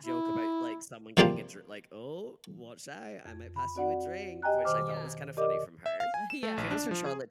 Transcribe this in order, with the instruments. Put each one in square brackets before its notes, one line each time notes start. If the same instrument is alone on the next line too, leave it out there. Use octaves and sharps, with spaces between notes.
[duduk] E4
[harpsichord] C3 F3 A#3 D4 F4 G4
[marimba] F2
B5
C4 F#4 D5 F#5
G4 D#5 G5 G#5 A#5 F#6
B2 D#3 C5 D6 F6
G4 A#4 D5 D#5 D6
[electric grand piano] E5
F5
G#5
E7
A3
A#1
D4
F3
G#4